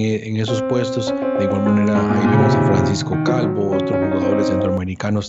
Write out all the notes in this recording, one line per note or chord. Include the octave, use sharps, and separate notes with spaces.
C4
C#4
C4
C4
C4
G#3
G#2
A#2
A#2
C#3
C3
D#3
D#3
F3
F#3
C#4
C#4
D#4
C#4
C4
D#4
C4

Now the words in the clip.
en, esos puestos. De igual manera, ahí vemos a Francisco Calvo, otros jugadores centroamericanos